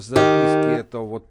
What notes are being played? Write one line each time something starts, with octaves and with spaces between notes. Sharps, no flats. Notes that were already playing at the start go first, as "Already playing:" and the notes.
D#3 G4